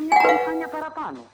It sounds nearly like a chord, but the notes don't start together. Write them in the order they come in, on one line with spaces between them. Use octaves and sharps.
G#5 F#5 A#5 B4 F5